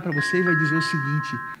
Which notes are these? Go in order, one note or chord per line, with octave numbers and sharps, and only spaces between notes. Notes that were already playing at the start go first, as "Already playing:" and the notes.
A#6
C6 G#6
G6
E6 G#6
C6
C6 A#6
G6
E6
C6
G6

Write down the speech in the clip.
para você e vai dizer o seguinte: